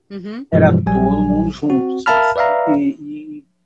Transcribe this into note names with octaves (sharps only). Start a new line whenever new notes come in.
G2 B2 E3 F3 G3 G#3
A#1 F#3 G3 G#5
C4 F#4
A#4 E5 F5 A5 B5 F6
B4 D5 E5 F5 A#5